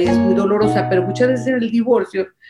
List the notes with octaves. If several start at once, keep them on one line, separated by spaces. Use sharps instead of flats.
G2 A#3 B3 C#5 G#5
B2 D#4 F#5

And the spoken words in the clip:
Y es muy dolorosa, pero muchas veces en el divorcio